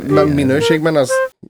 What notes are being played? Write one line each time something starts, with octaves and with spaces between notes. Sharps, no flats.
G4
A#4
C5